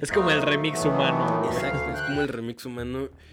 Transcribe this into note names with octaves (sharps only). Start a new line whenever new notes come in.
F#3 A3 A#3 C4 D#4
A3
D#3 E3 F#3 A3 B3
D2 F5
G5 F#6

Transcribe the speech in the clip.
Es como el remix humano, güey. Exacto, es como el remix humano.